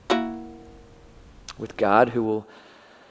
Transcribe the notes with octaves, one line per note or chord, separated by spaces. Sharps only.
A#3 E4 F#4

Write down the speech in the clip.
With God who will